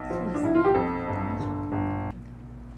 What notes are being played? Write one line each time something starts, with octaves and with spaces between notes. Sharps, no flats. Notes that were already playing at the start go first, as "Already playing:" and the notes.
Already playing: B1
F3
D4
B1 E4
F4
G4
F2 A4
G1
D3
G1